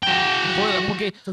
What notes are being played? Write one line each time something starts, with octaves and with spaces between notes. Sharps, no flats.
F#4 G5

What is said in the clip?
Tá. Foi, porque não.